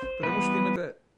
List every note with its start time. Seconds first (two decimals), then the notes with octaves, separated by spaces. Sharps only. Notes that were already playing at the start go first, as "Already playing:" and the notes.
Already playing: C5
0.23 E3 G3 B3 B4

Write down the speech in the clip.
потому что им это